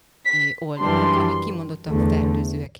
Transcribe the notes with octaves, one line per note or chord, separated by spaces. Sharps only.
B6
F#2 E3 G3 D4 C6
E2 D3 A3